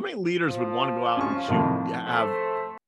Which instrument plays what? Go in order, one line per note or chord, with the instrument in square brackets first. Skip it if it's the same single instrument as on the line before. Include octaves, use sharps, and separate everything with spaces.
[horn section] F3
[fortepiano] C#4 C#6
F2 A2 D#3
[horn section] A3 C5